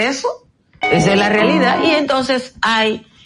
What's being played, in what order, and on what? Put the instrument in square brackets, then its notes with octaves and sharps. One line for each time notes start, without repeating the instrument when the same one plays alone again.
[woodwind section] D#4 G#4 [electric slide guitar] F#5
[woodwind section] F2 G#2
[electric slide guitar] F#3 E4 G#4 [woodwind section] A#3 E5 C6
[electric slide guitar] C#4 F4 F#4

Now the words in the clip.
eso, esa es la realidad y entonces hay